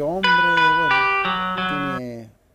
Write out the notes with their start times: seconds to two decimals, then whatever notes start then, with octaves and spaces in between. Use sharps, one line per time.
0.24 B4
0.57 B4
0.91 G4
1.25 F#3
1.58 F#3